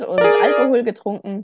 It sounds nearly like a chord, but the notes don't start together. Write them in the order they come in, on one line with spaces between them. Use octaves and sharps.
D5 A#4 G#4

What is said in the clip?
und Alkohol getrunken.